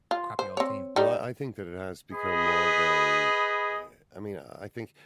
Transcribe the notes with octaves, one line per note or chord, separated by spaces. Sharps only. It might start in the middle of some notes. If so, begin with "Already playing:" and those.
F4
C5
C4 C#5
G3 D#4
G#4 B4 D#5 B5